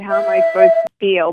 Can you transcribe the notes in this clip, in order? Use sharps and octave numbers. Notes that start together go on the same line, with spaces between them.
E5